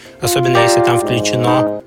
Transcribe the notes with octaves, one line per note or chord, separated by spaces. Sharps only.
F4
G4 D5 A#5
G#2
D#4